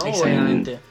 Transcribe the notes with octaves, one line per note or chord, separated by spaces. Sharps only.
F#1